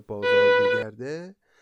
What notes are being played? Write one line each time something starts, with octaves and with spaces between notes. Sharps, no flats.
B4